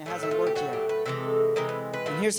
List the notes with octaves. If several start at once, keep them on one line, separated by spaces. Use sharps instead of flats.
A2 F#3 A3
E4
F4
G4
A2 F#3 A3 F#4
G4
B4
C3 E3 G#3 A4
C3 E3 G#3 A#4
B4
B4
A#2 F#3 A3